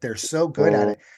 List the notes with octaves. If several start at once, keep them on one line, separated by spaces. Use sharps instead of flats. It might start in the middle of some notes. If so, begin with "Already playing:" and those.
G#2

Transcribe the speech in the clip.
They're so good at it.